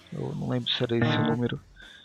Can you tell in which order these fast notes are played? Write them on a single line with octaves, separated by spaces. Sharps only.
A#2 D#3 D3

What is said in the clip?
Eu não lembro se era esse o número.